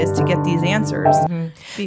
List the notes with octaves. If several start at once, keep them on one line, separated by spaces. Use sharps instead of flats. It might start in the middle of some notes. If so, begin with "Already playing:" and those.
Already playing: G2 D3
D3
D3
D3 E5 G5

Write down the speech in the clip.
is to get these answers. Mm-hmm.